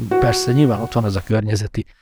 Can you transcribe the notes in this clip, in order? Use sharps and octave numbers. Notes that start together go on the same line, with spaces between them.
F#4